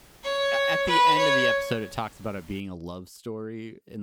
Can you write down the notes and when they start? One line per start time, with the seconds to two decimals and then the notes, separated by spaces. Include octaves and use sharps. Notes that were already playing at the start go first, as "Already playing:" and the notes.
0.23 C#5
0.87 B4
1.17 C#5